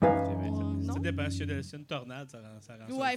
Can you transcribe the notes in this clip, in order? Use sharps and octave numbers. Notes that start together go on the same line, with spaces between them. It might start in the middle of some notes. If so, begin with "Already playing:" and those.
F#2 E3 D#4 B4 F5 G#5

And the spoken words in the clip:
C'est vrai. On- Ça non? dépend. S'il y a de- s'il y a une tornade, ça rend, ça rend Ouais, il